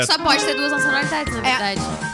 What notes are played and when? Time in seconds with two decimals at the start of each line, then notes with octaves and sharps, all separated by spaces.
0.19 E4
0.24 D4
0.30 D#5
0.36 G#4
0.42 C5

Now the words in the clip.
que só pode ter duas nacionalidades, na verdade.